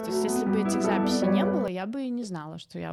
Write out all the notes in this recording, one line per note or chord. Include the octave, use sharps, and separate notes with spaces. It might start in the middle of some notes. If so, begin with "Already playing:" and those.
Already playing: A3 B4
F#3
B3
G3
B3 E4
G3 A4
B3 D5
G3 C#5
G3 B4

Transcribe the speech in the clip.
То есть если бы этих записей не было, я бы и не знала, что я,